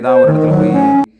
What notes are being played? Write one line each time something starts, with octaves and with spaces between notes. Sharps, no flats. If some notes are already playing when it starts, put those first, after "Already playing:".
C5
D#3
F#3
C#4